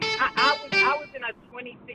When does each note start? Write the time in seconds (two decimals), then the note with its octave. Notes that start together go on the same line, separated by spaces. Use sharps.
0.02 A4
0.37 A4
0.73 G4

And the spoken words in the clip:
I, I was I was in a 26